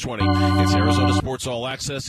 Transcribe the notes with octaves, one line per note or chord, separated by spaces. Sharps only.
F#2 D4 F#5 C6